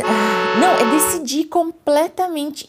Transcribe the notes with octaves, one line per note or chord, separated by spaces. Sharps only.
F#3 A4